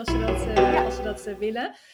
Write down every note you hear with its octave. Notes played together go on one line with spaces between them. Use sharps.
B1 E4
F#2
B2 G4